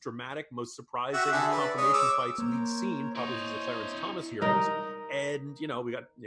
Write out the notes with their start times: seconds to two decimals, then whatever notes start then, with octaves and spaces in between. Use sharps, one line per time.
1.14 F#4 G4 E5
1.33 D3 G#4 E5
1.52 B4 D5
1.78 G#3 C#5 D#6
1.94 C#5 D6 E6
2.38 A#3 A#4 C5 C#5
3.15 E4 C5 C#5 D#5
4.41 D#4 A#4 D#5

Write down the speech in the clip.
dramatic, most surprising confirmation fights we'd seen probably since the Clarence Thomas hearings. And, you know, we got, you